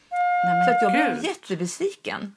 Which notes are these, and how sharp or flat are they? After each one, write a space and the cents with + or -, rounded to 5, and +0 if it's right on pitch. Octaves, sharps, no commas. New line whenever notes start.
F5 +35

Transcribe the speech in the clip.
Nej, Så att jag gud. blev jättebesviken.